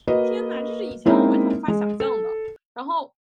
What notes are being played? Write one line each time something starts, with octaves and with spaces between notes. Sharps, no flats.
A#3 F#4 B4 D#5
G#3 A#3 C4 C#4 D#4 E4
G#3
A4